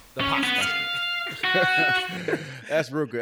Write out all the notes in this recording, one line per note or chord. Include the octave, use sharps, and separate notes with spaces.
C#4
B3
F5
F#4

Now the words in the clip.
the apostle that's said. that's real good.